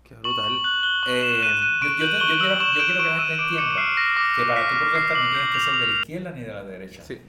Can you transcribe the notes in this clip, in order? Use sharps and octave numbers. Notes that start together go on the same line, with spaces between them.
C#6 F#7
C#6 F#7
F#6 F#7
F#6 G7
C#6 F#7
C#6 E7
F#6 D#7
F#6 D#7
C#6 D7
G6 F#7
C#6 G7
E6 F#7
C#6 E7
G6 D7
C#6 D7
E6 D#7
D6 D7
D6 C#7
C#7
F6 C7
F6 A#6
D6 A#6
D6
F6 B6
F6
D6 C7
D6 F#7
G6 C7
G6 F7
D6 F7